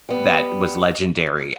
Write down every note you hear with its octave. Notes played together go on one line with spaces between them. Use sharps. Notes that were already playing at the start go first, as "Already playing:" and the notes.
G3 B3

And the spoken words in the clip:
that was legendary.